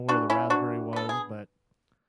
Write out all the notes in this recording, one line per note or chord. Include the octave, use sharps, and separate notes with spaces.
E3 D4 F#4
C#4 E4
E3 D4 F#4
B3 A4
G#4